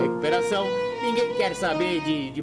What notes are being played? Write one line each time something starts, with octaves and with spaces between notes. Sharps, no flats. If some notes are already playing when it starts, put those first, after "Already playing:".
Already playing: F3 A#3 F4
A#4
B4
A#4
B4
D#4 D#5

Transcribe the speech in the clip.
recuperação, ninguém quer saber de, de